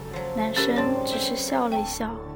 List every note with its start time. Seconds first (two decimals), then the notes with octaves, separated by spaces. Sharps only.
0.13 F3 F#3
0.56 F#3 C#4 G4 A#4 B4 D#5
0.76 G#2 C4 C#4 C#5
1.12 E5 G5 G#5
1.72 G5